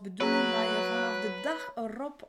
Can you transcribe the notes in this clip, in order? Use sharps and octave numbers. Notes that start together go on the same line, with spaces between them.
F#3 A#3 G#4 B4 C#5 A#5 E6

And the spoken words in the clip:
bedoeling dat je vanaf de dag erop